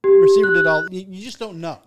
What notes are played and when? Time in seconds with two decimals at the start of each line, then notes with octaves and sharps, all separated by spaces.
0.04 G4
0.43 F#6